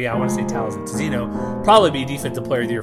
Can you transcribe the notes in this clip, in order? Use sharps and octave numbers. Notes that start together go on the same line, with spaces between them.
D2 C3 F3 G#3
D#3 G3 A#3
D#2 D#3 G#3
C#2 B2 G3 C4
F2 C#3 E3
A#2 F3 A3 C4
C3 F3 A3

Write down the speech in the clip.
yeah, I want to say Talza. Tezino probably be defensive player of the year